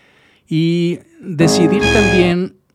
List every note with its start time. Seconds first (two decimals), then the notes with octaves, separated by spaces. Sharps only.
1.40 G#1 G#4
1.82 C2 A2 G#5